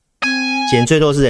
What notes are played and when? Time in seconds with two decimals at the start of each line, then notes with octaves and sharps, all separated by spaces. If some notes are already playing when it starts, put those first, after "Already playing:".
0.23 C4 G#5